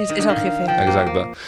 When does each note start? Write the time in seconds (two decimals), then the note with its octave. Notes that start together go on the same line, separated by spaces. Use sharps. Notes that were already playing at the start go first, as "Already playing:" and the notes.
Already playing: D#5
0.10 D#3
0.19 D3
0.29 D#3 F5
0.68 F3 G5
0.87 A#3
1.07 A#3